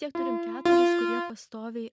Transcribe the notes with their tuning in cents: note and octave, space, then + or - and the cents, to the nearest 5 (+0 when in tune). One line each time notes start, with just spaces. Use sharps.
F4 -45
F4 -20